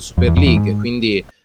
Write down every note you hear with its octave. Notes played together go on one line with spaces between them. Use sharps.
F2
E2
F2
E2
G#2